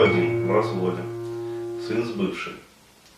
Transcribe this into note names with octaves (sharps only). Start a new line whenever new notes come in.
A#2 C#7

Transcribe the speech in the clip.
один, в разводе. Сын с бывшей.